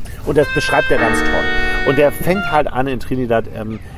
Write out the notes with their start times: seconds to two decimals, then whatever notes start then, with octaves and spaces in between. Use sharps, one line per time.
0.42 C5
0.97 A#3 D#4 F#4 A4
2.34 F5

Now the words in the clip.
Und das beschreibt er ganz toll. Und er fängt halt an in Trinidad ähm,